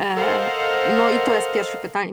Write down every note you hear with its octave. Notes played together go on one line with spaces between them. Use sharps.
A4 A#4 C5 D#5 F5 F#5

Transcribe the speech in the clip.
E, no i to jest pierwsze pytanie.